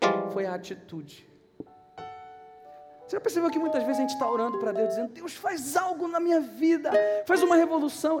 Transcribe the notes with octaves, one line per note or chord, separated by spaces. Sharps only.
E3 F3 G3 G#3 F4 D5
A5
D#5
G#5
C6
G4
E5
G#4 D#5
F4 A#4